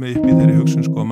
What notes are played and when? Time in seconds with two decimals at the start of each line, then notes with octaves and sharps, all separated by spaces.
0.15 D#4
0.24 C4
0.32 E3
0.40 D#3